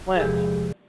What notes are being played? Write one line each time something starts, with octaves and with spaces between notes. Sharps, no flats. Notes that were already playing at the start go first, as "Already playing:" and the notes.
G#4
E2 C3 F3 G#3 G4 A4